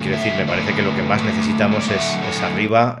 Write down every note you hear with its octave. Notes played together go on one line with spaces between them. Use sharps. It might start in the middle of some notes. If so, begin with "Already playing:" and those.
Already playing: D3 F#3 A3
C#5 E5
D3 F#3 A3 B4 D5
D3 F#3 A3
C#5
D5
D3 F#3 A3 C#5 E5
A4 C#5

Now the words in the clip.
quiero decir, me parece que lo que más necesitamos es, es arriba,